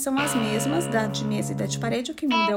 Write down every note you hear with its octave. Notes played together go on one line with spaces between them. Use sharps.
C#2
E4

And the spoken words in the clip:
são as mesmas, da de mesa e da de parede, o que muda é